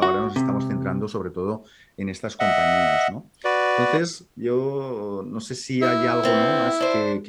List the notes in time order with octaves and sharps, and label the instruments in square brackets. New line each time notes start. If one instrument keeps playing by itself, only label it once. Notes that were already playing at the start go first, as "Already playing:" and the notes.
[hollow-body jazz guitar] F#4
C3
[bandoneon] D#5 E5 F#5
F#4 B4 D5
[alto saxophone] E4
[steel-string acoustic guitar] B3 C4
D4 C5